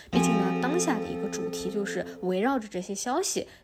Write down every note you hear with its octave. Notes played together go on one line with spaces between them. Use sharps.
F3 C4 F#4 G#4 A4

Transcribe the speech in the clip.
毕竟呢，当下的一个主题就是围绕着这些消息。